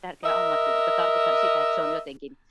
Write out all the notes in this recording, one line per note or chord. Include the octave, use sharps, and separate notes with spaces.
A#4 D#5 E5